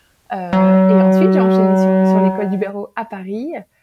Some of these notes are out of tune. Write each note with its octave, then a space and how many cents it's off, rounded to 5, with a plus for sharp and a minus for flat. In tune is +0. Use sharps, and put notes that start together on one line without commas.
F#3 +35